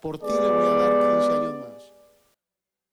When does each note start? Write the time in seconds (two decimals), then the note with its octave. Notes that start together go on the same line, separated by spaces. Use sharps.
0.22 G#3 B3 G4 G#4 D5